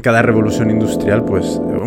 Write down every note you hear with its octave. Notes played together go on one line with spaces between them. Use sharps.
E2 C3 F3 A3 D4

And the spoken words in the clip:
cada revolución industrial, pues, o